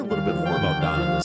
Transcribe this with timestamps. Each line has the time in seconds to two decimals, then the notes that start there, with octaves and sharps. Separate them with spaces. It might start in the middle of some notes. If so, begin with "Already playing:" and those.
Already playing: G3
0.10 D#2 F5
0.28 F3
0.45 D#2 G5
0.64 D3
0.80 D#2 F5
0.98 F3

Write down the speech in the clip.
a little bit more about Don in this